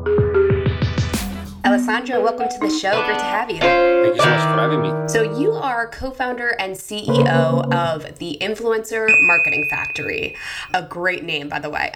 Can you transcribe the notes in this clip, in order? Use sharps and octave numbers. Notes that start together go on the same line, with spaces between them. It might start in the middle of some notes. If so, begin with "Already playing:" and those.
G#4
G4
G3
B3
B4
F#5
D#4
B3 D4
C#4 F4 B4 C5
D#3 E4 B4 D5
C#3 A#3 C#4 B4 C5
D#7 E7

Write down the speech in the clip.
Alessandro, welcome to the show. Great to have you. Thank you so much for having me. So, you are co founder and CEO of the Influencer Marketing Factory, a great name, by the way.